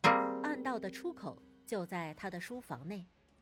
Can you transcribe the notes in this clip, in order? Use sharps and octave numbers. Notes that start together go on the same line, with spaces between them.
G3 A#3 C4 G#4